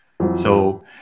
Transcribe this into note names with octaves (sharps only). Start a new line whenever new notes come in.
F2 E3 F#3 C4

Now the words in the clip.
So